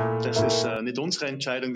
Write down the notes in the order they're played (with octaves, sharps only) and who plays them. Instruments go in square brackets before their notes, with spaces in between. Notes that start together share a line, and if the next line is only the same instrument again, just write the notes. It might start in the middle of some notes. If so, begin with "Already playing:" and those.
Already playing: [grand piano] A#2 A3 E4 [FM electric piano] A4
[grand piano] A#2 A3 E4 [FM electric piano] A#4
[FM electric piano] A#4